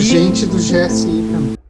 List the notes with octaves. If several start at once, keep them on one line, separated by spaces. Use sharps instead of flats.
C4
A2
A2
C4
A2
A2
A2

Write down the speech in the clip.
gente do GSI também.